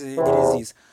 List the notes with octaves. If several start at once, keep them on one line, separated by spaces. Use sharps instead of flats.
E2 C3 E3